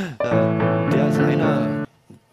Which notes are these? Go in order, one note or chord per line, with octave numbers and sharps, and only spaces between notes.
D5
A2 E3 A3 C#5
A2 E3 A3
D3 F3 A3
D3 F3 A3
D3 A3 C#5